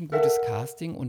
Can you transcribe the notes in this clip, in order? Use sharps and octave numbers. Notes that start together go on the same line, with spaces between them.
A4 A#4 E5 F#5